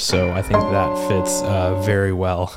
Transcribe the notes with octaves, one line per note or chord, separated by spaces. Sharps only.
F1 D7
F#3 G#3 D4 C6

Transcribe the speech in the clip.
So I think that fits uh, very well.